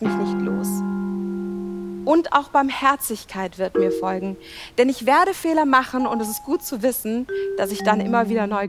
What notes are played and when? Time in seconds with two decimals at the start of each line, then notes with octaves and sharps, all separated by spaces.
0.05 G3 F4 G#5
3.75 E4 F#4 A#4
6.00 G#5
7.29 G4
7.79 G3